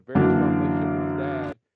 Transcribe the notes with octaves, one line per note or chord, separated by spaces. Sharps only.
F#2 D3 E3 A#3 D4